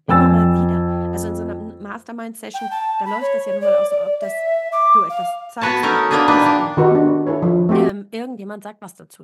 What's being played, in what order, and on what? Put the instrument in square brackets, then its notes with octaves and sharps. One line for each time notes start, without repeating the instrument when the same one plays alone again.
[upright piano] F2 G5 G#5 E6 A6
[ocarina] G5
A5
B5
C#5
D5
D5
E5
D6
F5
[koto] B3 F#4 B4 C#5 A5
A3 C#4 D#4 A#4
A#3 B3 D4 G#4
D#3 A#3 D4 D#4 B4
A#2 D4
[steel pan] D#3 D#4 F#4 G4 B4
B3 D4
E4 A4 B4 C#5
F3
A3 C4 F#4 G4